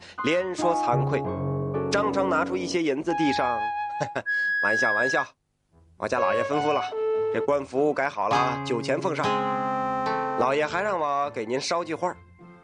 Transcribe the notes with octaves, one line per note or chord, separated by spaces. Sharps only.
C6 D#6 F#6
D#4 F4 F5 G#5 C#6
C#3
F#1 C5 C#6
C#4 F#4 A4 D5
B3
G#5
G#6
C#5
F#5
A4
C#3 G#4 C5
G#3 C4 G#4
A3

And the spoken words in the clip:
连说惭愧。张成拿出一些银子递上，玩笑玩笑，我家老爷吩咐了。这官服改好了，酒钱奉上。老爷还让我给您捎句话